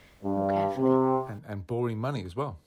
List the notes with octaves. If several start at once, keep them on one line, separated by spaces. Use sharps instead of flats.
G2
C3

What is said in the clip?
more carefully. And, and borrowing money as well.